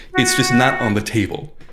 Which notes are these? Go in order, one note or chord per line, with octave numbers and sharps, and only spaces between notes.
F#4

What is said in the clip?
It's just not on the table